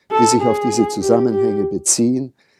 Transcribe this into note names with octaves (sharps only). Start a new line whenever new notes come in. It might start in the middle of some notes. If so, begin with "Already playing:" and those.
A4
G#4
G4
G4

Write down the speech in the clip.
die sich auf diese Zusammenhänge beziehen,